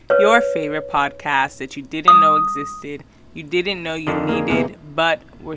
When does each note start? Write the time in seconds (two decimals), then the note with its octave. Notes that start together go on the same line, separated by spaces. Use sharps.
0.10 B4 C#5
2.08 D#6
4.07 F2 D3 D#3
4.29 A#3 G#4
4.50 C3 A#3 B3 G#4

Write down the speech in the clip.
your favorite podcast that you didn't know existed, you didn't know you needed, but we're